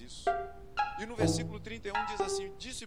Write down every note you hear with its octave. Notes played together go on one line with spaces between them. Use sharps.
G4 F5
G#5 E6 F6
G#1 G#2 E3
G#5 A#5 B5 E6 F6 A6
G4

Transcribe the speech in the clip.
isso. E no versículo 31 diz assim: Disse,